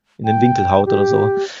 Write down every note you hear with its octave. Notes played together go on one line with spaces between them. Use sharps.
G5
G4